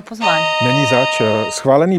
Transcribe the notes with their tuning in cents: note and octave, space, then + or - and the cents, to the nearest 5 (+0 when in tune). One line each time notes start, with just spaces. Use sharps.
D#5 +0 A#5 -15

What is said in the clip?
pozvání. Není zač. Schválený